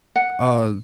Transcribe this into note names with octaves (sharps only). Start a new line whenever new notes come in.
F#5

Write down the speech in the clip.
ah,